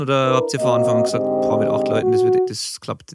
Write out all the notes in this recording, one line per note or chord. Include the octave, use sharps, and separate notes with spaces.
D4 E4 A#4 B4
A#3 C4 F#4 D#5
G#2 D3 C4 G4 D#5
F#4